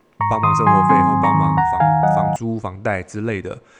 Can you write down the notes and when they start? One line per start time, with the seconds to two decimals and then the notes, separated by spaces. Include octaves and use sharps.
0.20 G#2 A#5 C#6
0.43 D#3 C6 D#6
0.66 F#3 G#5 C6
0.89 C4 G#5 C6
1.13 G#2
1.23 A#5 C#6
1.34 D#3
1.57 D#2 F#5 A#5
1.80 D#3 F5 G#5
2.03 F#3 D#5 F#5